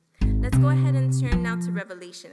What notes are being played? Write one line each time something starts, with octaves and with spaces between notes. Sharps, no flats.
G#1
C3
F3